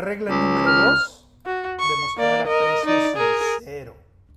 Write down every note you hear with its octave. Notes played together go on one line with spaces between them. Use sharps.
C#2
F6
F#4
C#6
A#3 D5
A#4 D#5
D#4 D5
G#4 A#4